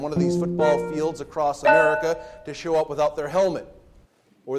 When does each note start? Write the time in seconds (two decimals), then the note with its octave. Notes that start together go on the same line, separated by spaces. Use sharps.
0.16 F3
0.59 A#4
1.65 D5 D#5 A5 F#6